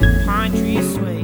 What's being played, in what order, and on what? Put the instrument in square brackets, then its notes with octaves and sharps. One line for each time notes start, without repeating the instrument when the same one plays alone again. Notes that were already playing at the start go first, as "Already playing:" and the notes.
[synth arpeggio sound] G#1 G#6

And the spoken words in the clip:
the pine trees sway.